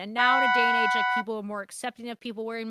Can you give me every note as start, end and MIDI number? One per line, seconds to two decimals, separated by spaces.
0.18 1.20 78
0.18 1.20 83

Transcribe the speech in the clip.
And now in a day and age, like people are more accepting of people wearing